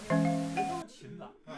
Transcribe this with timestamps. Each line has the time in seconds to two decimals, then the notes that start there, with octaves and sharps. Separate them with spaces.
0.10 E3 G#3 C#4 E5
0.25 F5
0.57 F#5